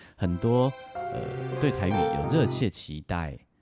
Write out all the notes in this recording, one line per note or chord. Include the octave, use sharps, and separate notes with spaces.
E4 C5 G5
C3 F#4 G4 F5
G#4 C5
A#3 A4 G5
G#2 C3 F3 D#4 B5 D#6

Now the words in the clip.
很多呃对台语有热切期待、